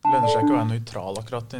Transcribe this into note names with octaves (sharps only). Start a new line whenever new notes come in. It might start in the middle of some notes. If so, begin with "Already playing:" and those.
D4 A5
A4 D5
D4